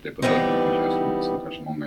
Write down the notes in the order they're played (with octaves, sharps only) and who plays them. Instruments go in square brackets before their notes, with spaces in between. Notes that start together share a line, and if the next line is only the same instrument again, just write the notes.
[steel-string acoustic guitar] E3 G3 B3 C4 D#4